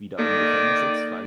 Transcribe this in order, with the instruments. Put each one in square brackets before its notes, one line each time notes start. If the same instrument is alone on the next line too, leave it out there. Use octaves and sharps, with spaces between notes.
[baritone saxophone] D#3 [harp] A#3 A4 [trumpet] D5